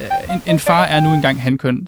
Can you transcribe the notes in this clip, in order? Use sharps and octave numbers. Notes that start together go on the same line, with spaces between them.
G5
F5
D#5
D5
D#5
G5